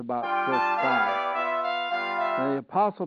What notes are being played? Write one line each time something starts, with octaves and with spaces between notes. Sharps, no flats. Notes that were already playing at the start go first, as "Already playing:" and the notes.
G3 D4 F4 G5
A5
B3 E4 G4 F5
D5
B3 F4 E5
F5
G3 B3 F4 F5
E5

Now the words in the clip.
about verse 5. And the Apostle